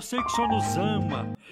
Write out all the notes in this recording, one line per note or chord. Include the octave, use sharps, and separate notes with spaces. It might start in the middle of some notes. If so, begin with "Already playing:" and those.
D6
C6
A#5
G#5
G#2 G5
A#3
D#3
G#2
A#3